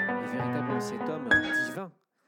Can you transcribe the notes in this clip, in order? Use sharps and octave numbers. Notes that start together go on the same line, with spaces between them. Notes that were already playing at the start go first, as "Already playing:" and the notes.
Already playing: G3 A6
B3
B2
G#3
B3
D#4 G#6